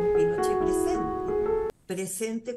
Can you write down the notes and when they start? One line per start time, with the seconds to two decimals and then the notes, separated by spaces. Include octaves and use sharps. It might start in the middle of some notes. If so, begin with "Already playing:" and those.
Already playing: G#4
0.15 G#4
0.38 F#4
0.61 E4
0.95 F#4
1.28 G#4
1.46 A4